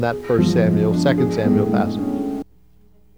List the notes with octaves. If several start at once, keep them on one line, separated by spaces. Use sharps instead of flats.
G#4
F3
G#3
D4
G#4
A2
G#3
C#4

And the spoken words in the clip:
that first Samuel, second Samuel passage